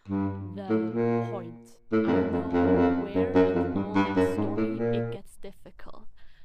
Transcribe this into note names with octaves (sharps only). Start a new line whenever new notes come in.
G2
A2
A#2
A2
F2
F#2
F2
F2
F#2
F2
F#2
F#2
F2
G2
G2
F#2
G#2
A2
A#2